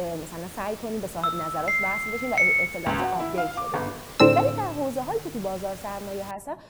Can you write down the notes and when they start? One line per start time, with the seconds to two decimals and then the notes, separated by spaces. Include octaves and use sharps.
1.24 E6
1.68 C7
2.38 C#7
2.86 C#2
2.99 F#4
3.19 E4
3.37 F5
3.57 D6
3.74 G1
4.20 A2 D3 C4 D4 E6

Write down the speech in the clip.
مثلا سعی کنیم به صاحب نظراش وصل بشیم و اطلاعات آپدیت رو بگیریم. ولی در حوزه هایی که تو بازار سرمایه هستن